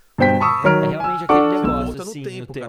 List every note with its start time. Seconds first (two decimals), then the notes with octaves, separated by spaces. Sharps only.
0.18 G2 B2 C5 G5 B6
0.40 A5 B5 C#6 D#6 E6
0.64 D#3 F#3 C#5 A#5 F6 D7
1.00 G#5 E6
1.29 D4 A4 F#5 C#6 D6
1.64 B1 E6